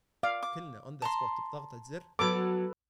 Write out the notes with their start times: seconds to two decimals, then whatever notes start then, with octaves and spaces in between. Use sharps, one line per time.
0.23 D5 F5
0.43 D6
1.02 A5 A#5 C6
2.19 F#3 B3 A4 B4 D6